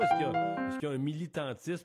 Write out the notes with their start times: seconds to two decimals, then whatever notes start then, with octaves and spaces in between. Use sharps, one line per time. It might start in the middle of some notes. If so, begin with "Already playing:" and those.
0.01 F5
0.11 E3 G5
0.26 E3
0.34 F5
0.41 G3
0.57 C4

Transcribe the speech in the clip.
Est-ce qu'il y a, est-ce qu'il y a un militantisme?